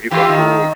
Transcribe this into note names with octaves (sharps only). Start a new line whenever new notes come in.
E3 F4 G4
D#3